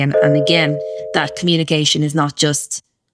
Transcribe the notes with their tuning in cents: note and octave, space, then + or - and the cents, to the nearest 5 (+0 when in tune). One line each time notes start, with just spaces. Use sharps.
A4 +0 C5 +0 D#5 +5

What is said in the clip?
And and again, that communication is not just